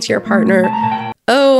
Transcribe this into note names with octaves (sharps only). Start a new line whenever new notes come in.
A#2
A3
C2
C2 A5
A#5
A#2 A5
G5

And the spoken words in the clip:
to your partner, Oh,